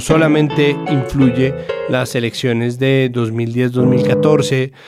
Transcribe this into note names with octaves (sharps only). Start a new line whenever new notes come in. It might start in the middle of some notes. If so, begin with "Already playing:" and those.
D3 G3 A3 A#3 C#4
C#3 E3 A4
F4 F#4 A4 C#5 F#5
E2 A4 B4 C5
G#4 A#4 C5 C#5
G#2 D3 D#3 B4